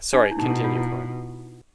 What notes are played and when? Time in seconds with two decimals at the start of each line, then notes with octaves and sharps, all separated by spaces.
0.13 D4
0.31 E4
0.38 B2 D#4
0.50 E4
0.64 F4
0.76 E4